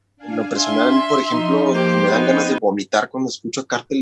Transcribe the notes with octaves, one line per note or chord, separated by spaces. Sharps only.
D4 F5 G#5
E5 C6
F3 D#4
A#3 G4 C5
B3 D#4 G5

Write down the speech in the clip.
En lo personal, a mí, por ejemplo, me dan ganas de vomitar cuando escucho Cártel